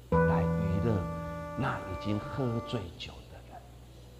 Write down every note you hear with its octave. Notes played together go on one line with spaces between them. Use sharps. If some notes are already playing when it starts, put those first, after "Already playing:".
E2 D4 B4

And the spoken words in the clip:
来娱乐那已经喝醉酒的人。